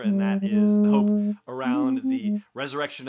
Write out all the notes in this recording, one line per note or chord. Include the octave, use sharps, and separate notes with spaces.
G#3
G3
G3
G#3
B3
D4
C4
C4
G#3